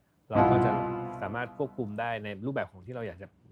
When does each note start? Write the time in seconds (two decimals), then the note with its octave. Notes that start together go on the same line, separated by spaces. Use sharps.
0.35 C2 B2 E4 F4 F#5